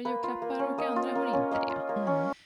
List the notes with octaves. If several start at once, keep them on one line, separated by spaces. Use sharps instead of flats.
A#3 B4
F4
A#3
C#4
A#3 D#5
F4
A#3
C#4
A#3 D#5
F4
A#3
C#4